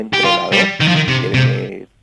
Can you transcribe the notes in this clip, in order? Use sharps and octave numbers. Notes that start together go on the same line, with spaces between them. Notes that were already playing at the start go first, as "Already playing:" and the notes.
G4
F4
G3
D#3
F3
D#3
C3
C3